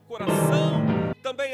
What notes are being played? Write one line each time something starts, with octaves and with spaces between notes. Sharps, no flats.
F#3
D#3 E3 G3 D#4 A4 C5
C3
A2
E2 G2 B2 G3 D#4